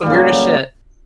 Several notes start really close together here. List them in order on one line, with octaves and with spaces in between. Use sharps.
G3 A#2 C#3 F#3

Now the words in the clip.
the weirdest shit.